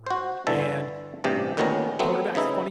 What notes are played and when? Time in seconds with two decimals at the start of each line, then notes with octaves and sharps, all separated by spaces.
0.06 F#4 C5
0.47 G1 D3 E3 E5 A5
1.24 A1 G2 C3 G4
1.57 D2 A#2 D#3 B3 C#4 A#5
1.99 F#3 A3 B3 C4
2.35 C#3 E3 D#4 E4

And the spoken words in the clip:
round. Yeah. And quarterback's a funny